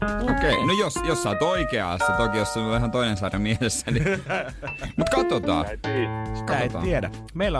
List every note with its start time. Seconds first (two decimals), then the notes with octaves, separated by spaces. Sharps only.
0.02 G#3
0.28 C#4
0.52 C6
0.96 F4
1.33 D#5
2.00 A#4 D5 F#5 D#6
4.67 E7
5.01 E5
5.17 F4
5.43 D4
5.84 A2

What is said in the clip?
Okei, okay. no jos, jos sä oot oikeassa, toki jos on ihan toinen sarja mielessä, niin... Mut katsotaan. Sitä ei tiedä. Meillä